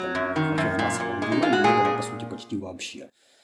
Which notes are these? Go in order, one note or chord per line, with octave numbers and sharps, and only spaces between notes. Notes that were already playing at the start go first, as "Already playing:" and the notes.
Already playing: F#3
F#2
D#3
F#2
A#2
A#2
G#3
D#4
G#3 F4
F#4
A#2 G#4
A#2